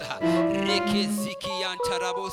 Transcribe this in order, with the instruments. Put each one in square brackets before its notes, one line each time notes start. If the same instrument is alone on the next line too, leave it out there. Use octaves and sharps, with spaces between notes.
[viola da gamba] F3 [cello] E4
[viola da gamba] G3
[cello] F4
[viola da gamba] G#3